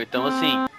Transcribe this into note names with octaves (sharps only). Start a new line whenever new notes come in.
C4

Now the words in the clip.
Então, assim,